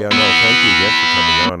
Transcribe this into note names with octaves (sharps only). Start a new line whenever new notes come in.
B3 E4